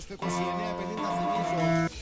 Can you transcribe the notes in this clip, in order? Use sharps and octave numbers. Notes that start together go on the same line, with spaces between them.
F2
G2
F2
G2
F2
E3
E3